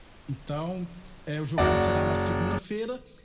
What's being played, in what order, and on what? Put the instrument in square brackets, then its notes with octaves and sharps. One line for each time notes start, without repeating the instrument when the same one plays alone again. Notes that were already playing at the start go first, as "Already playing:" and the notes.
[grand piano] F#1 F#4 D5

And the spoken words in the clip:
Então, é, o julgamento será na segunda-feira.